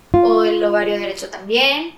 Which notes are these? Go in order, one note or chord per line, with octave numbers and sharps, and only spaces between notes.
F4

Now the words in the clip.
o el ovario derecho también,